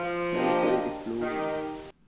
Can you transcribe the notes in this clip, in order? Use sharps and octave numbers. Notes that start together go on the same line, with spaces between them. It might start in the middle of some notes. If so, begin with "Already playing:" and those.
Already playing: F3
A#3 D4 G4 C5 D#5
D#3 D#4 G4 A#4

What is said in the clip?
med mitt eget blod.